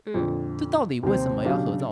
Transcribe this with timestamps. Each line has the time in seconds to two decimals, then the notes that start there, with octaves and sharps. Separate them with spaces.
0.14 F2 A#2 D3
1.03 D#2 C3 C4
1.45 B1 C#3 D4 F#4 G4 F5